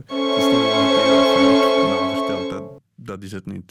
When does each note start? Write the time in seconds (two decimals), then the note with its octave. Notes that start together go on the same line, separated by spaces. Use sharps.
0.14 C#4 A4 C5 E5 C#6